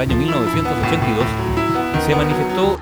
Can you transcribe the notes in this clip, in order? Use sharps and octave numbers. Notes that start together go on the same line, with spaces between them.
F3
E4
E4
B3
A2
A2
A2
F#3
E4
B3
D#3
B3
F#3
F#3